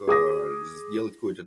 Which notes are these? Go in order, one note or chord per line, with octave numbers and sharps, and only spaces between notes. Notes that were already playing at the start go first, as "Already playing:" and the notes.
G#4 D6 D#6 A#6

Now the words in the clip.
а, сделать какой-то